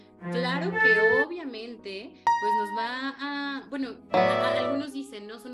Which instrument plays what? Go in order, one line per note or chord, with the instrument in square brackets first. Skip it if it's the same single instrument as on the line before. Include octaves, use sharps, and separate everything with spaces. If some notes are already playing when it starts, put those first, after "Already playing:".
[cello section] F3
A4
[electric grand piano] A#5
[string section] A2 D5 E5 [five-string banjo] F#3 B3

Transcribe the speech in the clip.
Claro que obviamente, pues nos va a, bueno, algunos dicen, no